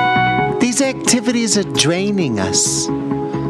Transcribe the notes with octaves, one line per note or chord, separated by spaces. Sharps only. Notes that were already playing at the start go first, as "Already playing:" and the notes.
Already playing: F#5